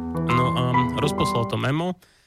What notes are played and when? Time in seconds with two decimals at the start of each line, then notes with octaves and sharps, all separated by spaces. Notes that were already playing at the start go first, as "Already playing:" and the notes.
Already playing: E2
0.15 E3
0.30 C6
0.44 E3
0.74 E2 B5
1.04 G3
1.18 C6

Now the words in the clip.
No a rozposlal to memo,